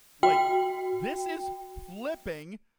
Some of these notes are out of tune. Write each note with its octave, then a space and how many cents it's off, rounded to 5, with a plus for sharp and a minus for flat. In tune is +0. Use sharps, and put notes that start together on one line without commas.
F#4 +0 G5 +0